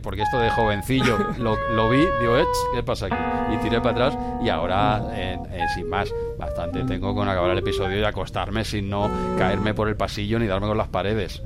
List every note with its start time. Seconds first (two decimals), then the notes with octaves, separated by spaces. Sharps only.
0.21 G#5
0.99 G#4
1.39 C#5
2.39 B4
3.11 A#3 B3 G#4
5.61 G#5
5.79 G#4
6.10 A#4
6.45 D5
6.72 C4
6.99 B3
7.40 F4
7.62 G4
7.84 G5
9.01 F#3 B3 A4